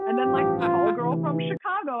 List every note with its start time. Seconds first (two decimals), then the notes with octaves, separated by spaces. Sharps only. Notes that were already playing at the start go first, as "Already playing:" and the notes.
Already playing: G4
0.23 A1 G2 F3
0.60 F4
0.96 D2 C3 E3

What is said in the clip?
And then like tall girl from Chicago.